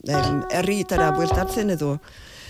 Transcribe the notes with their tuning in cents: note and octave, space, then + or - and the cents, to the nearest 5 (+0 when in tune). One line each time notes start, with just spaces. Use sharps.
F#4 +0
F#4 +45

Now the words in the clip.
herrietara bueltatzen edo,